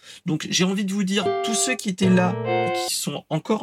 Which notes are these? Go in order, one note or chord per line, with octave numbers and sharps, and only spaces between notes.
G4 F5
A#2 A3 A#3
F4 C5 F#5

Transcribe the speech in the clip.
Donc j'ai envie de vous dire, tous ceux qui étaient là et qui sont encore